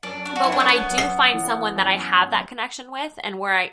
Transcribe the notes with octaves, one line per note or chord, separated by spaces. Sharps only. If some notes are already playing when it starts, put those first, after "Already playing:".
F#2 D4
D4
F#4
F#2 E4
D4
C#4
B3
F#2
E3
F#2
F#2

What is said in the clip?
But when I do find someone that I have that connection with and where I